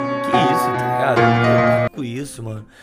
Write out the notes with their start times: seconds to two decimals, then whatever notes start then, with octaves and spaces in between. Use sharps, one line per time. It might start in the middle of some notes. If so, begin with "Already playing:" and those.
Already playing: B2 C#4
0.33 B2 F#4
0.74 B2
1.16 A#2 F4
1.44 D#5
1.58 A#2